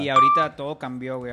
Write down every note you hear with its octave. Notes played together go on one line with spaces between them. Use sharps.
D6